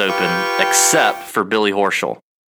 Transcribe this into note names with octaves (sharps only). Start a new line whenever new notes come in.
F4 G4 B4 G5 C#6 G6